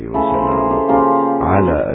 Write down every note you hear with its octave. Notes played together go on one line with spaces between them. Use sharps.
C#3 E3 A3 A4 B4
A#4 C5
G#4 A#4
G4 A4
C#3 F3 A#3 F4 G4